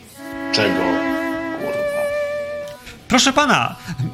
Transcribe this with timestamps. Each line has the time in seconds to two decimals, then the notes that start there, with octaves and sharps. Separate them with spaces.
0.18 C#4 E4
1.63 D5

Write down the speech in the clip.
czego kurwa? Proszę pana,